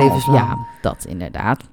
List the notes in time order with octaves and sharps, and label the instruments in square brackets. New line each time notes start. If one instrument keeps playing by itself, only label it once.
[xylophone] A#5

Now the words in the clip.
levenslang. Ja, dat inderdaad.